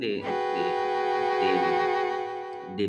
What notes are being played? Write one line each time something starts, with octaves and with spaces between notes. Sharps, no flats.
F#4 G#4 B4 G5